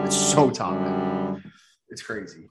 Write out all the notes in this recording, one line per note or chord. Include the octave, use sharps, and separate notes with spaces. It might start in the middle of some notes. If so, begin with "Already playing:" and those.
Already playing: F#2 D3 G3
F#2 D3 G3